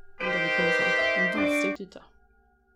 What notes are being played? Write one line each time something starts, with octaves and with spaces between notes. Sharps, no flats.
D#4 G4 A#4 C5 D7
B4
E5
C4 D4 F#4 D5 D6